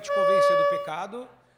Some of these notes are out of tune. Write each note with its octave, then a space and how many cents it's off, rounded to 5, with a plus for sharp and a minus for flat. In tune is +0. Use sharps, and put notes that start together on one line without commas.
D5 -45